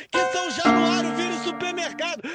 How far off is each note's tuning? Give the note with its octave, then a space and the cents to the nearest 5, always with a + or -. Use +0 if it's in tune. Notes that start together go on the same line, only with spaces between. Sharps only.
C5 -15 F#5 +0
D3 +0 A#3 +0 E5 +30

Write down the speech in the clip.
Que São Januário vire supermercado.